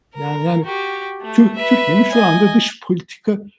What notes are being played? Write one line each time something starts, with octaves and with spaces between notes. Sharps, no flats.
A#4
F#4 G4
A3
B4 E5
D#5 G#5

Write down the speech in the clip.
Yani yani Türk Türkiye'nin şu anda dış politika